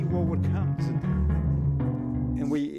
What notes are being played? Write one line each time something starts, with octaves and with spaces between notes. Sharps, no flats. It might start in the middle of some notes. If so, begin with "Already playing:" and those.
Already playing: C#3 E3
F#2
F#2
C#3
C#3
C#3 E3
C#3
D3 F#3
D2
D2 E3 G#3
C#3
C#3
B2 B3 D4
B2
C#2